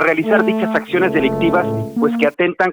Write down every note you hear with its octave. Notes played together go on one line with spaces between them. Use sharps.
A3
C#2 A3
F#1
A2
A#3